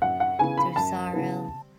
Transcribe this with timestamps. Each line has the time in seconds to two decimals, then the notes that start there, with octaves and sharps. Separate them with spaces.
0.02 F#2 F#5
0.20 F#5
0.39 C#3 E3 B3 G#5
0.58 B5
0.76 F#2 A5
1.13 C#3 E3 B3